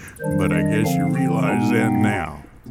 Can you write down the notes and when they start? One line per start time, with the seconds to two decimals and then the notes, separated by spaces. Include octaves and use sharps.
0.20 D#3 G3 D4 C5
0.52 D#5
0.84 D3 F3 C4 F5
1.16 G5
1.48 B2 G#3 B3 D#4 G#5
1.80 G5